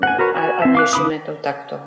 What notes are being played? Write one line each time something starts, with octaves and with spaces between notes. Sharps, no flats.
F#5 G#5
F#4 A#4 B4 C#5
F#4 G#5
C4 E5
F5 D6 F#6
D3 E4 B5 D6 D#6